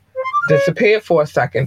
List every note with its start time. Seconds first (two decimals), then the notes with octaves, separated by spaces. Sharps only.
0.16 C5
0.24 C6
0.32 D6
0.41 F6
0.49 C#5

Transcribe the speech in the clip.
disappear for a second.